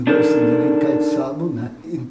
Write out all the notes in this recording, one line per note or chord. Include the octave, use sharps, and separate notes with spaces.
D4 D#4 A4 A#4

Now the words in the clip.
nosim ne vem kaj s sabo. Ne. In